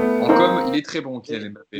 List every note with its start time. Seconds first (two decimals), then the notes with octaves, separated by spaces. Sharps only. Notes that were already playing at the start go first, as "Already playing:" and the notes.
Already playing: A3 B3 B4
0.29 A#3 C4 D#4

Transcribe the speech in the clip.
En com, il est très bon, Kylian Mbappé.